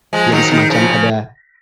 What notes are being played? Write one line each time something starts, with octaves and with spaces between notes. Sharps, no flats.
F3 G#3
D#3 F#3
D#3
C#3 F3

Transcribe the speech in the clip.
Jadi semacam ada